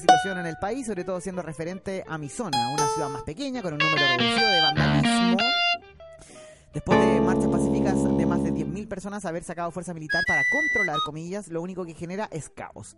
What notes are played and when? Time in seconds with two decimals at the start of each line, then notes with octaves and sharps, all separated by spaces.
0.09 F#5
2.53 G#5
2.78 A4
3.81 C#5
3.97 F4
4.20 A#3
4.38 G5
4.77 D2
5.05 A#3
5.40 F5
6.91 C#2 G#3 A3 D5
10.10 G#6
10.26 B6
10.93 D#6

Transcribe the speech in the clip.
situación en el país, sobre todo siendo referente a mi zona, una ciudad más pequeña con un número reducido de vandalismo. Después de marchas pacíficas de más de 10.000 personas, haber sacado fuerza militar para controlar, comillas, lo único que genera es caos.